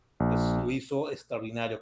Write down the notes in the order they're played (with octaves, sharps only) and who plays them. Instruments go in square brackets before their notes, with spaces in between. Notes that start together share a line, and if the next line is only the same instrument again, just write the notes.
[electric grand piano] A#1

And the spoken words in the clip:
pues lo hizo extraordinario.